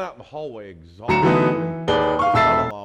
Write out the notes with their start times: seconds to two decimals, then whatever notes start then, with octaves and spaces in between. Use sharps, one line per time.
1.08 D2 F#3 A#5 C#7 E7
1.22 D3 E3 F#3 A3 B3 D#4
1.55 E3
1.88 D#2 G#4 B4 D5 G7
2.19 F5 C#6
2.33 E1 A4 E5 E6 A6 C7